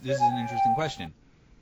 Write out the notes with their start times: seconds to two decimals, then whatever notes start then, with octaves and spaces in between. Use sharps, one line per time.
0.09 C#5
0.19 G#5
0.30 G5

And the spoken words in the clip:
this is an interesting question.